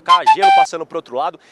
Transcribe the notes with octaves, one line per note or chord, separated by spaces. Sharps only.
C6
A5
G5